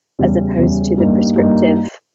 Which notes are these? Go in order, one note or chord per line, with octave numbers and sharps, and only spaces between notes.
E2 C#3 G3
E2 C#3 G3
G2 G3 A#3 D#4
G2 G3 A#3 D#4